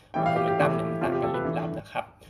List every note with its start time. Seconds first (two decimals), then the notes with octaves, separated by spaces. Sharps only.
0.14 A2 E3 G3 G5
0.26 F5
0.36 G4
0.47 G4
0.58 A2 E3 A3
1.01 E2 C3 F3 F4
1.12 G4
1.23 A4
1.34 B4
1.45 G2 E3 A3